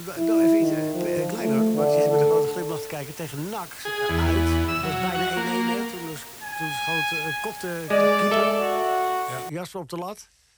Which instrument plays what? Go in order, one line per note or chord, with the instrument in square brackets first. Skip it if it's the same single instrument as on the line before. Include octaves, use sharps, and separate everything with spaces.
[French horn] E4
D#3
F3
A3
D3
A4
[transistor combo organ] G#4
E2
E6
F#3
F#4
A#3
[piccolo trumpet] G#5
[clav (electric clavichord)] G#3 [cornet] D5
[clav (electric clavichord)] A4 E5
[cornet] F#4